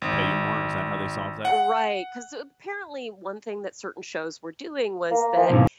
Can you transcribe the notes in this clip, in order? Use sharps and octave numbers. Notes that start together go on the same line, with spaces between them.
G#1
F#5
A#3
F3
B1 G#2